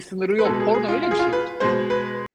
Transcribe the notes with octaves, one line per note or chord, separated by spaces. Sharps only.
B4
B2 G#3 A4
G#4
G#4
F4
F4
G#4
F4
B4
B2 G#3 C5
B4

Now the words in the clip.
sınırı yok. Porno öyle bir şeydir.